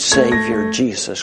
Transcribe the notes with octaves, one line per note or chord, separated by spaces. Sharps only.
A3 G#6
A3 A#6
A3